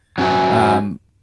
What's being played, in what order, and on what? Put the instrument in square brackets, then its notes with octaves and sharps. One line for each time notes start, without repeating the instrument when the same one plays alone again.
[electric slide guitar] F#3 C#4 F#4 B4 E5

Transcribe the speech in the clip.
Um,